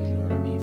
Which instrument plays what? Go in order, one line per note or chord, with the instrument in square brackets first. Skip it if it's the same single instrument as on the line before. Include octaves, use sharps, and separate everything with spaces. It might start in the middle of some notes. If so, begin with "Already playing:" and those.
Already playing: [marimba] F#2 [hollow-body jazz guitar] D#3 G#3 C#4
[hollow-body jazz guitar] C#3 F#3 A3